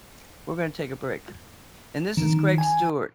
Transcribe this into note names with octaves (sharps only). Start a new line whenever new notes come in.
D#3
G#5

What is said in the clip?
we're going to take a break, and this is Craig Stewart.